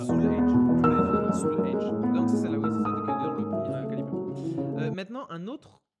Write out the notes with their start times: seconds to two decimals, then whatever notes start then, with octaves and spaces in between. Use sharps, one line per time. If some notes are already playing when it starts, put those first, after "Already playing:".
Already playing: B2
0.09 E2
0.24 G#3
0.38 B3
0.54 B2
0.69 E2
0.83 D#3 E6
0.99 F#2
1.13 G#3
1.29 F#2
1.43 D#3
1.58 F#2
1.73 G#3
1.88 A2
2.03 B3
2.18 A2
2.33 G#3
2.48 A2
2.63 D#3 E6
2.78 G#2
2.85 D#6
2.93 A3
3.08 C#4 G#5
3.23 D#3
3.38 G#2
3.53 F#3 E5
3.68 C#3
3.83 A3
3.98 C#4
4.13 F#3
4.28 C#3
4.42 E3
4.58 C#3
4.73 A3